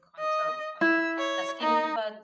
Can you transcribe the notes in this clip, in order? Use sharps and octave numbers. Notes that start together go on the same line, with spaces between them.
D#5
E4 E6
C#5
D#4